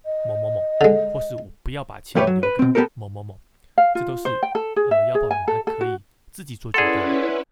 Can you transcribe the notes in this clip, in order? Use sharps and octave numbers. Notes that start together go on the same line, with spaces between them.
D#5
D3 G#3
B1 E2 A3 G4 B4 C#5
F#3
B4
B2 C4
B3 C#4 G4 A4 A#4
F5
F4
C5
G5
A4
G#4
E5
G#4
G#5
A4
A4
F#4
C#4 E4 G#4 A4 B4 D5 F#5 C6